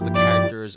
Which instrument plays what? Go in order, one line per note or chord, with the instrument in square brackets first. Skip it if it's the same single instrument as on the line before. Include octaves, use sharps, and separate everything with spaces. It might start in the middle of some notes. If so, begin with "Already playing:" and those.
Already playing: [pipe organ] G2 F3 A#3 E4 G4
[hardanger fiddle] D5